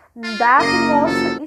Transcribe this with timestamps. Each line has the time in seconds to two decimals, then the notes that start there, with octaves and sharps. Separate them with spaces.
0.23 F4
0.59 F#1 A#3 D#5 D6 C7
1.06 F3 F#3 A4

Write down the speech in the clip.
dar pro moço e